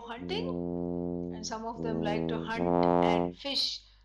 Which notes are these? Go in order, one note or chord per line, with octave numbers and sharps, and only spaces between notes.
F2
E2
F2